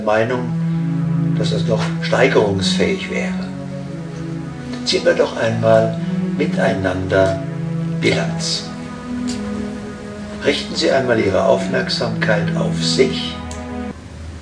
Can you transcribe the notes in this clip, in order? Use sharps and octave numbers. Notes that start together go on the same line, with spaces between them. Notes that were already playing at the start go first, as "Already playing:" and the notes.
E3
C#3
E3
E3
F#3
F#3
C#3
E3
B3
B3
E3
F#3
C#3
E3
G#3
B3
G#3
F#3
E3
G#3
B3
G#3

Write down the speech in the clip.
Meinung, dass das noch steigerungsfähig wäre. Ziehen wir doch einmal miteinander Bilanz. Richten Sie einmal Ihre Aufmerksamkeit auf sich